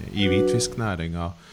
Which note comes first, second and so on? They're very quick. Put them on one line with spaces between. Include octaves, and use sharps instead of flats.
F#3 B4 F#4 D4